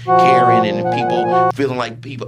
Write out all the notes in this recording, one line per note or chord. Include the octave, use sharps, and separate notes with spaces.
F3 F#4 F#5
A#2
F3
A#2
A#2 F#5
G#5
F#5
F3 G#5
F#5
F3 G#5
F#4 F#5